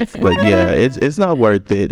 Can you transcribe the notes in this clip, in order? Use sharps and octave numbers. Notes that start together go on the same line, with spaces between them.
F#4
A#5
C#5
E5
E4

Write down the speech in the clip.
but yeah, it's it's not worth it.